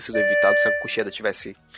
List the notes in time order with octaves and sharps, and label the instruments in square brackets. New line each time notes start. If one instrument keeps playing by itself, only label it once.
[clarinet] D5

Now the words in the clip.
sido evitado se a Kushieda tivesse